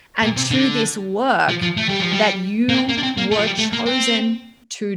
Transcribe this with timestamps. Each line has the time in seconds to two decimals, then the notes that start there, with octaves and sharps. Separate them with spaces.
0.23 A#2
0.37 C3
0.51 D3
1.49 F3
1.62 F3
1.77 A3
1.89 G3
2.00 F3
2.12 G3
2.69 A#3
2.74 C4
2.89 A#3
2.98 D4
3.03 C4
3.18 A#3
3.32 A3
3.38 F3
3.45 G3
3.59 A3
3.73 A#3
3.86 C4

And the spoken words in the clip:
and to this work that you were chosen to